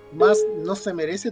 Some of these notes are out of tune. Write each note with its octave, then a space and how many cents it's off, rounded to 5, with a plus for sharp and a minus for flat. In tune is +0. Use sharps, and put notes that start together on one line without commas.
A4 -45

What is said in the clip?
más no se merece